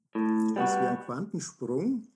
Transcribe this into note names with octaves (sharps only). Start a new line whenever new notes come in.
A2
G3 B3 F#4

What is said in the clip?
Es wäre ein Quantensprung.